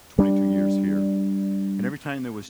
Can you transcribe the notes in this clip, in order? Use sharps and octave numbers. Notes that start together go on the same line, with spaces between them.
G3 D4